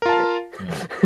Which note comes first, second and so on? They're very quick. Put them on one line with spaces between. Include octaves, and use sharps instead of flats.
A#4 F4 A5 F5